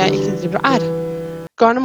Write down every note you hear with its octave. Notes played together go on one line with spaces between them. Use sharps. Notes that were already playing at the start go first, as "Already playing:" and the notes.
Already playing: D3 E3 F#3 G3
E3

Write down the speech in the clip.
jeg ikke driver og er. Garnet